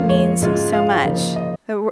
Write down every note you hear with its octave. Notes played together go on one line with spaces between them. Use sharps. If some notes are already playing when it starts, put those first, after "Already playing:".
Already playing: F2 F3 A#3 C#4 F4 F5
C#5
G#2 G#3 C#4 F4
F5
C#3 F3 A#3 D#4
D#5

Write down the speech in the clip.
means so much that